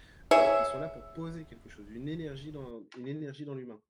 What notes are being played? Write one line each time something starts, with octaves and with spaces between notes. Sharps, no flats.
G#4 C#5 E5